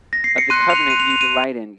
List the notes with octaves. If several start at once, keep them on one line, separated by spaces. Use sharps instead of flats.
A#6
C7
C#7
C6 F#6 D#7
F7
D#7
F7
F7
D#7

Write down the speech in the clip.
of the covenant you delight in.